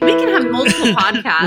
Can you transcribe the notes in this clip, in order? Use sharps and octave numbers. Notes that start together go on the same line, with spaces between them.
E4 B4